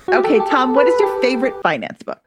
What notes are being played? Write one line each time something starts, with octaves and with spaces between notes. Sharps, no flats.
F#4
G4
A4
G4
A4
B4
A4
G4
G4